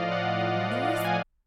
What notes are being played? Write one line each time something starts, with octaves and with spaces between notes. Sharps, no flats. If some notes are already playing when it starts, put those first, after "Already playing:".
Already playing: A2 F3 D5 D#5 F5
F#5
G#5